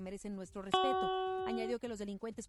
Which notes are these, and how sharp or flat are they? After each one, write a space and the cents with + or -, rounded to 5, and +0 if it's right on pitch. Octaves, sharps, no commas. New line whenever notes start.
F#4 +25